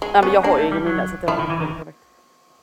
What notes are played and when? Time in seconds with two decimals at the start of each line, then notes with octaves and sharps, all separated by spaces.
0.02 G#3
0.23 B3 C#4
0.43 A#3 D4
0.58 A3
0.72 G3
0.86 F#3
1.28 F3 E4
1.39 D#3
1.50 E3
1.60 D#3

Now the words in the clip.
Nej men jag har ju ingen minne så det var, var ju perfekt.